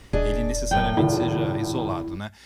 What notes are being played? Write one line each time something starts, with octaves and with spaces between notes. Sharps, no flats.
E1 D4 G#4 D#5
F#2 A2 A3 G5
G#1 C#2 E4